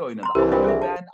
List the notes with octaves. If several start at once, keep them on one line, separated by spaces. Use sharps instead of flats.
A#5 C6
C2 E3 G4 C5
D4 F4 A#4 C5 D#5
G#4 A4 E5
A5